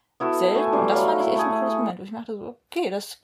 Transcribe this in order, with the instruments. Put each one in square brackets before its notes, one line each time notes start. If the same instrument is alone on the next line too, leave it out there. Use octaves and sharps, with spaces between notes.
[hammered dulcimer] B3 E4 F#4 A4
A3 G#5
E3 G3 C6
F#3 F5
E4
A3 G#4